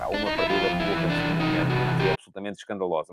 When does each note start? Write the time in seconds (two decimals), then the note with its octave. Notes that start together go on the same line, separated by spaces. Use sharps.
0.14 D4
0.26 D#4
0.38 E4
0.50 F2 F4
0.80 E4
0.94 E3
1.10 D4
1.40 C3 D#4
1.70 F#4
1.85 E3
2.00 G4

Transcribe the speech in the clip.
Há uma perdida pelo Rafinha, nomeadamente, que é absolutamente escandalosa.